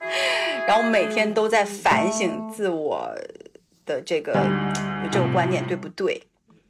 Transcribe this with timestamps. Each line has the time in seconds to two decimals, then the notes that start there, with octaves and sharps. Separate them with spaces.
0.01 E4 F#4 G#4
1.91 A3
4.35 D2 G#2 G3
5.13 A2 C3 F3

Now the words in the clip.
然后每天都在反省自我的这个这个观点对不对。